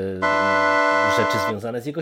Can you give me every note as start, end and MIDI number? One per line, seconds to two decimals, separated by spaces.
0.22 1.50 62
0.22 1.50 71
0.22 1.50 76
0.22 1.50 84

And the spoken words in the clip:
mm, rzeczy związane z jego